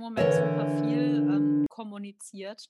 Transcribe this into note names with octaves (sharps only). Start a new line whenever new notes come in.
D3 E3 A#4 C#5 E5